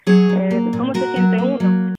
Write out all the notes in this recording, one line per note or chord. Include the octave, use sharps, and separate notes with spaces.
F#3 G#4 C#5
F#3
A#3
A#2
A#2 F#4 A#4
F#3
A#3
F#3